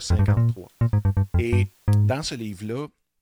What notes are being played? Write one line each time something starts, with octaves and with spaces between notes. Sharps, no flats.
F2
G2
G#2
A#2
A#2
G#2
G2
G2
F2
G2
G#2